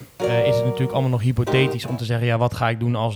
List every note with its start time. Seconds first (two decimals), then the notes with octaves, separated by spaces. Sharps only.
0.20 F#3 A#4 D5
1.47 D2 G#2 D#4 G4 A#4
1.84 E2 E4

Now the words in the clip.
is het natuurlijk allemaal nog hypothetisch om te zeggen, ja, wat ga ik doen als